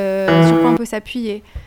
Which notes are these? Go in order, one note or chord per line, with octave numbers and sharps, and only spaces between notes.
E3
E3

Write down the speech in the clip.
sur quoi on peut s'appuyer,